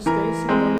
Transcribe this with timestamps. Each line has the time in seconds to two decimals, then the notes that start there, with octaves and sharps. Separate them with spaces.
0.06 E3 A#4
0.49 G#3 C4